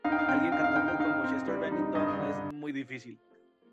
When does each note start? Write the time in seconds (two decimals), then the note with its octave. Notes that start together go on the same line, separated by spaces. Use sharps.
0.04 D#4 F5
0.12 G5
0.19 F5
0.29 C4 G5
0.52 D#4 F5
0.64 F5
0.76 D#4 G5
0.88 G5
1.00 D#4 F5
1.24 C4
1.48 G3
1.72 D#4
1.95 G2 D#5
2.19 D3